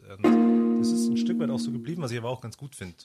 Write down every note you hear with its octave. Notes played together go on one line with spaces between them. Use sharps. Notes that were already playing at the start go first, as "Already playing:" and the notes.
A#3 C#4 D#4 F4